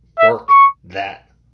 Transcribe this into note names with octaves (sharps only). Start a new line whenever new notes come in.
E5
C#6